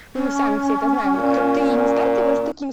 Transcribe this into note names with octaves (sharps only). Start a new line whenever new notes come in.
C#4
A#2